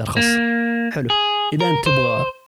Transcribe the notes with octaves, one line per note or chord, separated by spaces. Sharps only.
A#3
G#4
A#4
C5